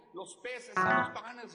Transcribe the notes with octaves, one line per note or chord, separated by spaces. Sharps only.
A2 E3 F#3 B3